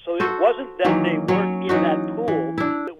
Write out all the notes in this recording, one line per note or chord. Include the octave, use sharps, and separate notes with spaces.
F#4 A4 C5
D#3 E3 F#3 A#3
F#3 C#4 C#5
E3 F#3 D#4 F#4
E3
D4 E4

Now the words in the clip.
So it wasn't that they weren't in that pool that